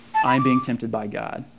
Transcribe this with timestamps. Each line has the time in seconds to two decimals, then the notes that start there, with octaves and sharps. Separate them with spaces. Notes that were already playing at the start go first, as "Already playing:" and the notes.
0.14 A5
0.26 B5
0.38 D6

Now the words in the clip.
I am being tempted by God.